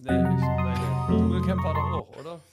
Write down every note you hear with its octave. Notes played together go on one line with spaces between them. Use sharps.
F2 C3 F#3 D#5 F#5
F#5 A#5
A5 C6
C6 D#6
F2 C3 F#3 A3
A#5 C#6
A5 C6